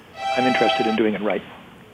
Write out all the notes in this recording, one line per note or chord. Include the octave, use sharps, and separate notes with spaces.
E5 G5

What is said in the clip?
I'm interested in doing it right.